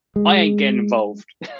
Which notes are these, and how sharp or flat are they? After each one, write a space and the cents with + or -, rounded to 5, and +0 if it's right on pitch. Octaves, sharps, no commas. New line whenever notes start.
G#3 -10